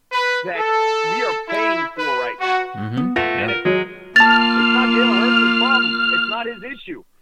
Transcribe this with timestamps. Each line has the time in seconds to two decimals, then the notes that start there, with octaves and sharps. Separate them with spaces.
0.12 B4
0.55 A4
1.47 E4
1.96 B4
2.39 F#4
2.97 B3
3.16 A3 F4 B4 F#5 A#6
3.48 A#4
3.65 F#3 G#3
4.16 A#3 F4 A5 F6 A6